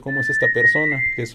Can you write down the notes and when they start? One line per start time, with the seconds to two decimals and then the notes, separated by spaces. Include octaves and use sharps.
0.08 A6
0.41 A#6
0.74 B6
0.90 C7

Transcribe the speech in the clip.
cómo es esta persona, que es